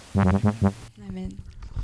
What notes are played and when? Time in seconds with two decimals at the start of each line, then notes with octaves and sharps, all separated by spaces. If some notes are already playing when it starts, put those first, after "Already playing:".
0.15 G2
0.23 F#2
0.31 G2
0.43 G#2
0.62 G2